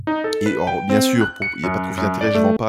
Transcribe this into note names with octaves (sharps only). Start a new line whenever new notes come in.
D#4
A4
B4
G5
C4
F#6
C#7
F#2
F#2
D5
A3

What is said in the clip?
Et alors, bien sûr, il n'y a pas de conflit d'intérêt, je ne vends pas